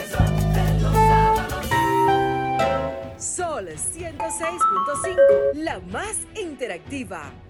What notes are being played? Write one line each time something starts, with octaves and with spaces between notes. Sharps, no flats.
G#1
A4
C3 E4 A#5
G5
D#2 C4 E5
A5
D6
E6
C#6
E5
C#5
G#4